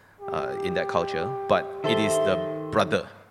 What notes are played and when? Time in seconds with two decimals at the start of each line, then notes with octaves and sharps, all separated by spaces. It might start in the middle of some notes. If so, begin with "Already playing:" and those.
0.21 G4
1.84 D#3 A4 C5 E5 C6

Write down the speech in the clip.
uh, in that culture, but it is the brother.